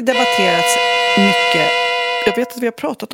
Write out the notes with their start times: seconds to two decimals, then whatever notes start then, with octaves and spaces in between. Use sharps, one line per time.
0.12 B4 F5